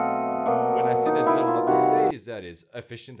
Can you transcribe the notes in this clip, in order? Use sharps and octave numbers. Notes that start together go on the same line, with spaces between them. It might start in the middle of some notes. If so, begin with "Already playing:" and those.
Already playing: B2 F#3 A3 C4 A4 D#5 F5
B2 F#3 A#3
D#4
E4
F4
C3 D#3 G3 F#4